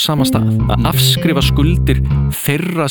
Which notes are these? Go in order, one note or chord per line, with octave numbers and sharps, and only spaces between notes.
C4
A2
B1
C3
F3
C2
C#2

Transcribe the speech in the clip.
sama stað, að mm. afskrifa skuldir þeirra